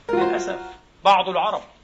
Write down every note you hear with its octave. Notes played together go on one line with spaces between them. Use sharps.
F4 F#4 A#4 C5